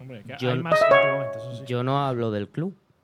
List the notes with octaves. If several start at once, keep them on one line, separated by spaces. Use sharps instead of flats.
D#5
E5
C#5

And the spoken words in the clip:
Hombre, que Yo- hay más que antiguamente, eso sí. Yo no hablo del club,